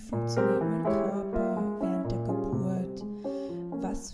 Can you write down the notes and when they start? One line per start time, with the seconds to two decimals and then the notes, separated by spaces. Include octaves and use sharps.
0.13 A#2
0.37 G#3 C4 G4 A#4
0.61 E3
0.84 G#3 E4 G4 C#5
1.08 G3
1.33 A#3 F4 A#4 E5
1.57 G#3
1.81 C#4 E4
2.04 A#2
2.29 G3 C#4 F4 G#4
2.52 C3
2.77 G3 C4
3.01 G#3
3.24 C#4 G4 C#5
3.49 F3
3.72 A#3 C#4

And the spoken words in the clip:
funktioniert mein Körper während der Geburt, was